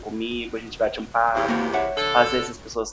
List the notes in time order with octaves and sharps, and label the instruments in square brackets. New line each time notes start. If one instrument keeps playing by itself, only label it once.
[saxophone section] E2 C3
[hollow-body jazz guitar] A#3 F#4 G4
C#5 E5 F#5
[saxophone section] D3 A4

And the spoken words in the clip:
comigo, a gente bate um papo, às vezes as pessoas